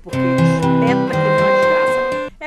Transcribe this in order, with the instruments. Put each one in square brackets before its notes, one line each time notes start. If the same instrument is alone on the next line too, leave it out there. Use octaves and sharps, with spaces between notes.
[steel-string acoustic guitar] C3 [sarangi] C5
[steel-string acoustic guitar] E3
[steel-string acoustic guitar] C3 [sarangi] B4
[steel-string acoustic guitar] G3
[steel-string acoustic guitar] D#3 [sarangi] C5
[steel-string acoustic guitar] G3
D#3
B3
D4